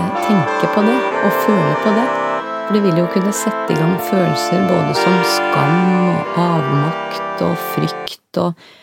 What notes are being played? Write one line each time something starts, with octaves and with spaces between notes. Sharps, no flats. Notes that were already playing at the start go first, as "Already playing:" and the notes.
Already playing: A2 G3 D4
F4 A4
A4 C5
G4 A#4
C3 E3 A#3 D4 A4 C5
A#4 D5
C5 E5
E3 A3 C4 E4
A#4 D5
A4 C5
D3 A3 D4 F4 G4 A#4
F4 A4
D3 G3 D4 F4 G4 A#4
G4
F4
G2 E3 G3 A#3
G4
G4
D3 F3 A3